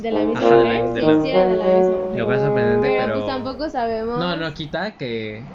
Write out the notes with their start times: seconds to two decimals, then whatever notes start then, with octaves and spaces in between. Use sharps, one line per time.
0.12 G#2
0.41 A#2
1.02 D#3
1.33 F#3
1.63 F#3
2.24 G#3